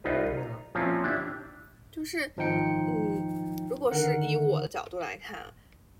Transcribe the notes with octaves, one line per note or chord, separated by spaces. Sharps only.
C2 D#4 F4 B4
A#5
A#2 F3 C4 C#4 E4 F4
D4 E4 G4
G#1 F3 D#4 G5 C#7
D3 D#3 A#4 F#5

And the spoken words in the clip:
对啊，就是嗯，如果是以我的角度来看，